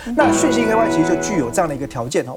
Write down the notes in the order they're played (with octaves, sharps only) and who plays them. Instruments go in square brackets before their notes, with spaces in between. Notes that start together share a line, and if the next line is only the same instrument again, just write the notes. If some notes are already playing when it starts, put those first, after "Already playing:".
[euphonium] E2 [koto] A2 G#3 G5 [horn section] F#3 B4 [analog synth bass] E4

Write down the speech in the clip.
那讯息 KY 其实就具有这样的一个条件哦。